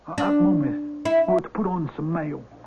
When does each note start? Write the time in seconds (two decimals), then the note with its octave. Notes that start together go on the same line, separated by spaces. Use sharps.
0.18 D4
1.05 E4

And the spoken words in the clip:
uh, at Monmouth. Oh, to put on some mail.